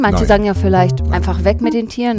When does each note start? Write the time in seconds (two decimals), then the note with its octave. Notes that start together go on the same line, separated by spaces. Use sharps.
0.12 G1
0.55 F2
0.77 C3
0.99 D#2
1.64 D#4